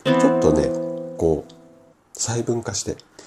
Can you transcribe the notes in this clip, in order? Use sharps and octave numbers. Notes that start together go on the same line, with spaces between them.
E3 B3 C4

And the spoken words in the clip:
ちょっとねこう細分化して